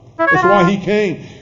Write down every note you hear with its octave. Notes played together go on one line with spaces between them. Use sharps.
E4
C#5
F#4
F4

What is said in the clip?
That's why he came.